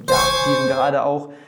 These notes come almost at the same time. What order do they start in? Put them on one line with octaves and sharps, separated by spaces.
C5 G#5 C#6 D6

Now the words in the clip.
ja, diesem gerade auch